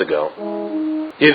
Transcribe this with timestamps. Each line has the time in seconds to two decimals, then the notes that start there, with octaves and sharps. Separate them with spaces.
0.38 G#3 E4
0.69 D#4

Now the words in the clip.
ago. You're